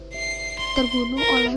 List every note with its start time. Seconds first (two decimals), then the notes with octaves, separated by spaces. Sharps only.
0.13 C7
0.59 C6
1.18 A#4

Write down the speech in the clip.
terbunuh oleh